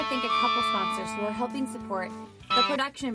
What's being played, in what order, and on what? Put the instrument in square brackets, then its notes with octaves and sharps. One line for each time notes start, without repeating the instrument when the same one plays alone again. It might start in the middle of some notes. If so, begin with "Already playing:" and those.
Already playing: [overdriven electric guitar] A3
[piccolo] D6
[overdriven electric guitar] G3 [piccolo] E6